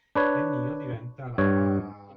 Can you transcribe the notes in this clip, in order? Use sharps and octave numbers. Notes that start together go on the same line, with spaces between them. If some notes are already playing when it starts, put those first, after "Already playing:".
D4 B4 C#5
G2 C#5